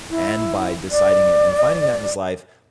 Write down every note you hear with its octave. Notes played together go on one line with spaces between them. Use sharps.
E4
D5